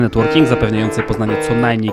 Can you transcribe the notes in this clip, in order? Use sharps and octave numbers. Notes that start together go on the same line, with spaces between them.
D#3
D3
D#3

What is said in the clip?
networking zapewniający poznanie co najmniej